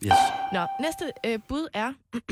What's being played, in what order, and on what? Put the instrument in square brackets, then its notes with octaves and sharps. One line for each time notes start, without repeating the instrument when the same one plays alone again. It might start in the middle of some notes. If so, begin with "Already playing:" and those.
[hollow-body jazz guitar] G5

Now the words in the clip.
Yes. Nå, næste øh, bud er